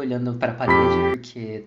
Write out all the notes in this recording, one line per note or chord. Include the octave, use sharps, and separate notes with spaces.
F2 G4 B5 B6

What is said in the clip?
olhando para a parede, porque